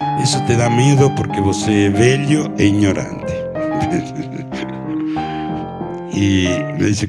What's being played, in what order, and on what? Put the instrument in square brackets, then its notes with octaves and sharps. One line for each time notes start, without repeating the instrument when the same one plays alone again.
[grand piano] D3 G#5
G3 G5
D3 G#5
G3 G5
G#2 G#5
G#1 G5
G3 F5
G#1
F1
F1
F1 C5
D#3 D#5
G#5
G5
C3 F5
C3
C2
D#3
D#2 G5
F1
F3
F3
D3 D#5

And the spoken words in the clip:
eso te da miedo porque vos es bello e ignorante. y me dice,